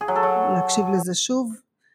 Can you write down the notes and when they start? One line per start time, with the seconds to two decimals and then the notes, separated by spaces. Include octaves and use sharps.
0.01 G#4
0.08 F#3
0.16 A4
0.23 F#3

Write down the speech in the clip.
להקשיב לזה שוב.